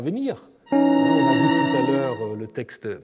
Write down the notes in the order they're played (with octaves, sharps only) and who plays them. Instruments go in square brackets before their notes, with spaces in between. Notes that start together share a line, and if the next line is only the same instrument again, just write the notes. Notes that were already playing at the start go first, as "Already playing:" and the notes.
[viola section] E3 A#5 [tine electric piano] C#4 D#4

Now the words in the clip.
venir. Hein. On a vu tout à l'heure euh, le texte